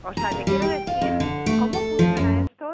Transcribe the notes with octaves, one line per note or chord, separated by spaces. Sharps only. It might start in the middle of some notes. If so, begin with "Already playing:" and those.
A#5
A#2
G3
G5
F4
F2
D3
A3
A4
F3
F#2